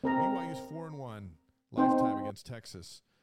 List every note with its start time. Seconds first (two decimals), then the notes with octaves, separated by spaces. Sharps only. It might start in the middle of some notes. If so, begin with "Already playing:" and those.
0.04 C4 A#4 A#5
1.78 C4 D#4 C5 G5